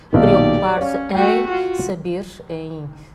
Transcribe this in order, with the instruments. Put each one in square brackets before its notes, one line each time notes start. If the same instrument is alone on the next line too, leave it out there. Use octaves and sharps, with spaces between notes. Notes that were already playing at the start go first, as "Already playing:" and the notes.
[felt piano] B1 A#2 D#3 [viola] G4 D5
[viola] C#4 [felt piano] C#5 F5
[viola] A3 F#4 [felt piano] G5
[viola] F4 F#4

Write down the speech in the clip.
preocupar-se em saber, em,